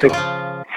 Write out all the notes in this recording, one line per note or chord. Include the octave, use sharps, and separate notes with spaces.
C#3 F3 F4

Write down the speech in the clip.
Se hace,